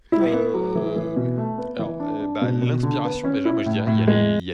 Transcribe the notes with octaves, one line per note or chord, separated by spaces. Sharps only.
E4
B3
F#3
E3
E3
B2
A3
B3
E3
D4
D4
B2
B2
D3
B3
C#4
E4
A2
A2
G#3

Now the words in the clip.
Ouais. Alors, euh, bah, l'inspiration, déjà, moi je dirais, il y, a les- il y a